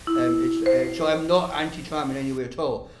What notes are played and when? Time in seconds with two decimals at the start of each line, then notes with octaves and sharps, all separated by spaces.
0.07 E4
0.66 C5